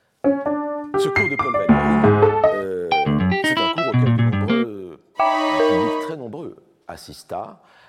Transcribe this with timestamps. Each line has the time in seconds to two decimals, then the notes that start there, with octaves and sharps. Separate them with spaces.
0.24 C#4
0.46 D4
0.94 G4
1.16 C7
1.39 D6
1.54 D5
1.69 D2
2.04 G#2
2.22 A4
2.44 D#5
2.92 G5
3.06 D2
3.20 F#2
3.32 G4
3.44 D#4
3.57 E4
3.78 E5
3.94 B2
4.07 A#2
4.19 A#2
4.33 G2
4.50 A#3
5.19 D#4 C#5 E5 G5 B5 D6
5.60 A#4